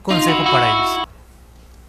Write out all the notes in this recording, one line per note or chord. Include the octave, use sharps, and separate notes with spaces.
D#4 F4
E4 F#4
E4 F#4